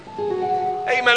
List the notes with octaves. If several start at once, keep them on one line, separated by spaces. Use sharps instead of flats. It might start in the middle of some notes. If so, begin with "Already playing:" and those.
A5
G#4
F#4
F#5